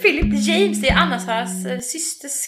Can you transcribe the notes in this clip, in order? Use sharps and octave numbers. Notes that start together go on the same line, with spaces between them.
G#3
F#3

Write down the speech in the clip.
Philip. James, det är Annas äh, systers